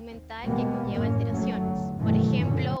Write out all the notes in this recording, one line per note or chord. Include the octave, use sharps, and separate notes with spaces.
B2 G3 G#3 A#3 B3
A1 F#2 A#3 C#4
F#1 F#3 A3
G1
G2 B2 D#3 E3 F#3 A3
F#2 A#2 D3 F#3 C#4